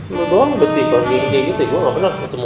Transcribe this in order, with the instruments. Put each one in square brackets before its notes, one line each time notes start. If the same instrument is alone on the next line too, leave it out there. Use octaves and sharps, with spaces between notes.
[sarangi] D4
D#4
D4
A3
G3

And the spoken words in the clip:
lu doang berarti keluarga yang kayak gitu ya gue gak pernah ketemu